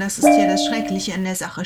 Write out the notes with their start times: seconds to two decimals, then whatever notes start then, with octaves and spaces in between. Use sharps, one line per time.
0.23 D4 D5 D#5 F5 D7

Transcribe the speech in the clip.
Das ist ja das Schreckliche in der Sache.